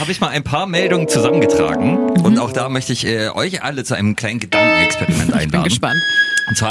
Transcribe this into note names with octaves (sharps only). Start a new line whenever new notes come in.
B3 D#4 E4 G4 A#4 C5
C#4 D4 E4 A#4
A3 B3 C#4
C3
D#4 A4
G#6